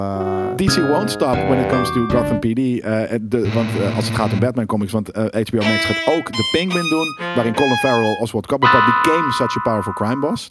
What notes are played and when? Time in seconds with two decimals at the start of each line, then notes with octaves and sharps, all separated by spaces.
0.16 F#4
0.67 G#2 C3 C#4 D#6 F6 G#6
1.33 E2 G2 C3 E3 A#4 F#5
1.72 F#4 D6 G6
2.10 G1 C#2 G2 D4
3.45 A2 A#3
5.60 E4
6.32 C6
6.70 D#6
7.19 F3
7.55 G#5
8.63 B5 C6 D#6 E6 F#6 A6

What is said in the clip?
eh, DC won't stop when it comes to Gotham PD. eh, de, want als het gaat om Batman comics, want HBO Max gaat ook The Penguin doen, waarin Colin Farrell, Oswald Cobblepot became such a powerful crime boss.